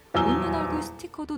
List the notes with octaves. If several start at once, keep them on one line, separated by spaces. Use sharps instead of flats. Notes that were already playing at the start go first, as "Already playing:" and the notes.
D#1 E2 F#3 G#5 E6 G7